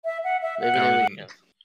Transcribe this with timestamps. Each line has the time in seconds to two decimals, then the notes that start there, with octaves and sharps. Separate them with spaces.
0.04 E5
0.24 F#5
0.42 E5
0.60 F#5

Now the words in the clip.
labor day don't even- weekend